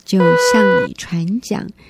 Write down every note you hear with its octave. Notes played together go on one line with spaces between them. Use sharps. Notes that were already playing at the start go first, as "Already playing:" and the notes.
B4